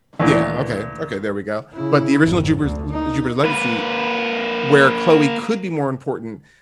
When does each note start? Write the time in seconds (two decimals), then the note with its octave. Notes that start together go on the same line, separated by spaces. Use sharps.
0.20 D2 A#2 D#3 E3
1.74 C#3 E4
2.24 G#1 F2
2.60 D2 D3
2.91 A#3 D#4
3.45 A#3 B4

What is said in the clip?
Yeah. Okay. Okay. There we go. But the original Jupiter's Jupiter's Legacy, where Chloe could be more important,